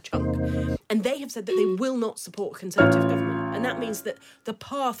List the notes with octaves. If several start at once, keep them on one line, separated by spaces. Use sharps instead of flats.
E2 C3 A#3 D#4 C5
F#4
A1 F4 C#5 F6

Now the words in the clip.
chunk. And they have said that they will not support a Conservative government. And that means that the path